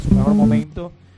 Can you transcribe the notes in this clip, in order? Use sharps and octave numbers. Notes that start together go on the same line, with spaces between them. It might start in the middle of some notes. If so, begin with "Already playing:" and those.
B1 B2 G3
G#3
A#2 A3